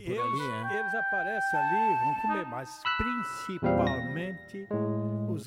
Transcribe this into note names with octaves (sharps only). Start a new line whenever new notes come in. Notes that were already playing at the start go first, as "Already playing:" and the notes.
C#6
B4
G5
A5
D#4
B5 E6 F#6 B6
E2 A#2 G3 C4 F5
A#6
A2 G#3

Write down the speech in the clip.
por eles, ali, é? Eles aparecem ali, vão comer, mas principalmente os